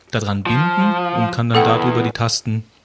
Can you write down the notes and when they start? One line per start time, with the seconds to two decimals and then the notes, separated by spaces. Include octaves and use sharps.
0.46 F3
1.55 E2 A4 F#5 G5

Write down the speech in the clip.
daran binden und kann dann darüber die Tasten